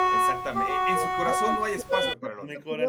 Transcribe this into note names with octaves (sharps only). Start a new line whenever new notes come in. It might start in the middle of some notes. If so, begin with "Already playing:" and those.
Already playing: F#4
G4
F#4
B4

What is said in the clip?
Exactamente. En su corazón no hay espacio para los